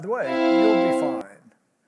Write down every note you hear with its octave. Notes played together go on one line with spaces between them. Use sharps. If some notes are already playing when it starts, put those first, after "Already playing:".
C4 E4 F5